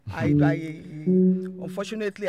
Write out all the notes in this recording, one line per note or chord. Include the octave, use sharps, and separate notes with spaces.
D3
F#3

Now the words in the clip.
I, I unfortunately